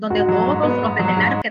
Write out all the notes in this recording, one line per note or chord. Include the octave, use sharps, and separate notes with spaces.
G#2 F#4
F#3
G#2
B3
G#2
F#3
G#2